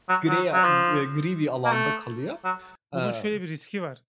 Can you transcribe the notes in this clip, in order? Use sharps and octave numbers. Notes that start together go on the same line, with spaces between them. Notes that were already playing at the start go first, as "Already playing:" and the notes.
F#3
F#3
F#3
F3
A#3
A3
F#3